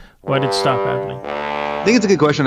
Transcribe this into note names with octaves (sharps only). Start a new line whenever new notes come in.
G2
D2